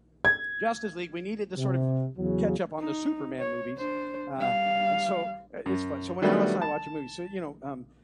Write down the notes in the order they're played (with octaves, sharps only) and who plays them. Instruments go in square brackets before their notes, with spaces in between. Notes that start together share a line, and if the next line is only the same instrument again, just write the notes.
[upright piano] G#6
[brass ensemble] C3
E2 C#3 F#3
[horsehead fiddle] D#4
C#5
D4 C5
G3 F5
[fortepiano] F#2
D#3 F#3 G3 A3 B3 D4
A5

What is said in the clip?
Justice League, we needed to sort of catch up on the Superman movies, uh, and so uh, it's fun. So when Alice and I watch a movie, so you know, um,